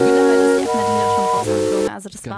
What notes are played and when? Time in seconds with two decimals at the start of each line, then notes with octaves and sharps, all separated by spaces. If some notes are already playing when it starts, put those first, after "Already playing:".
Already playing: C#4 F#4 A#4 C#5
0.63 A#4 D#5 F#5 B5
1.43 D#4 F#4 A4 C5